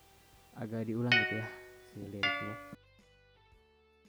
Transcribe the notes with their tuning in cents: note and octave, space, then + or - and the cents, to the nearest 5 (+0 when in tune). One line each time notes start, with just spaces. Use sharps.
F#4 +0 D#5 +0 F#5 +0
D4 -35 F5 +0